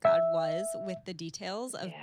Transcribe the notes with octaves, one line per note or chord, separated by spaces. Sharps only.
E5